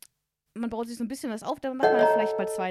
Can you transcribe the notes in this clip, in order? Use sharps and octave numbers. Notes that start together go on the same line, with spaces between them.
A4 C#5 D#5 F#5
C#5 D#5 A#5